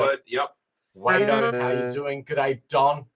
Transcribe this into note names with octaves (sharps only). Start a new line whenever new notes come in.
F#3
G#3
A3
A#3
B2